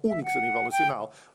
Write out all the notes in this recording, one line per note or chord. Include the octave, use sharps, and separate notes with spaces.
E5
F#5
G5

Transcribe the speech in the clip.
únicos a nível nacional.